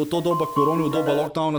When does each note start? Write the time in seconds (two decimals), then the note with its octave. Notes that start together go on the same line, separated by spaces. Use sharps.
0.14 E5
0.31 C6
0.56 C6 C#6
0.76 D#4
0.92 E4 B4 D#5 F5
1.06 C5 C#5 D#5 E5 A5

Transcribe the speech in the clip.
u to doba korone, u doba lockdowna